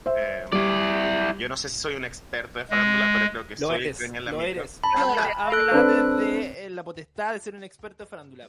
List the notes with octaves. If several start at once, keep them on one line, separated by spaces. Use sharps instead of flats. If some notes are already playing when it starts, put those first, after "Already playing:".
C5 E5
G3 E4 D5
G#3
A5 B5
A4 F#6
C4 D4 B4